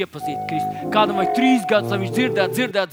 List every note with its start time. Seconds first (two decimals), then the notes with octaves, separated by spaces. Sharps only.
0.20 G#1 F#5
0.79 G#2 E3 C4 D4 F4
1.13 G#4 F5 F#5
1.77 A#2
2.10 B2 D#3 G4 A4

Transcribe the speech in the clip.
iepazītu Kristu, kādam vajag trīs gadus, lai viņš dzirdētu, dzirdētu,